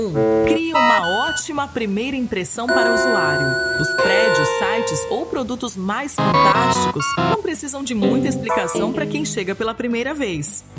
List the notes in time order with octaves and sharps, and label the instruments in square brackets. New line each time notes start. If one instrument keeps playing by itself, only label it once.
[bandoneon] A2
D#5 A#5 B5 E6
F#6
[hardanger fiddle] C4 [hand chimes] F4 F#4 E5 [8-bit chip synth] F#6
[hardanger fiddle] A#4 A5 [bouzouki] C5
[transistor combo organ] C3 D#3 G#3
D#2 B3 C#4 B4 C#5 C#6
F#2 C3 A#4 E5
F#2 B3
C#6 F6
F#2 C3 E3 F4
[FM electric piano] F#2 C#3 G3 B3 C4
B4 E5 A5 C#6 D6
F3 A3 D#4
D#3 G#3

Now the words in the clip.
Um, crie uma ótima primeira impressão para o usuário. Os prédios, sites ou produtos mais fantásticos não precisam de muita explicação para quem chega pela primeira vez.